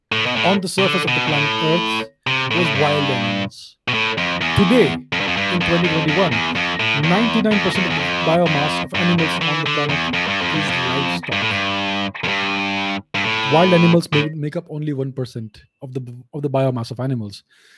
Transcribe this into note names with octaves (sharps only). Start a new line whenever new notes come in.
A2
B2
A2
C3
D3
B2
B2
A2
C3
A2
B2
A2
G2
B2
A2
F2
E2
F2
G2
F2
G2
F2
F2
F2
E2
F2
A2
E2
F2
E2
E2
F2
F2
G2
F2
E3
D3
E2
F2
G2
F2
G2
F2
G2
A2
G2
F2
G2
G2
A2
A2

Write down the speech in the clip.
on the surface of the planet earth was wild animals. Today in 2021 99% of the biomass of animals on the planet is livestock. Wild animals make, make up only 1% of the of the biomass of animals.